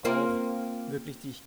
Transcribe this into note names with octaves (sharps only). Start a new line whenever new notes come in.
A#3 C4 F4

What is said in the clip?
auch wirklich dich